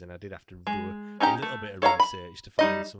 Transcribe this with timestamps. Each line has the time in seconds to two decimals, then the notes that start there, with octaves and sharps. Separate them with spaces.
0.67 G#3
1.20 C#4 D#4 G4 A#5
1.42 A3
1.82 A4 C#5 F5 F#5 A#5
2.00 B5
2.59 G3 D#4 D#5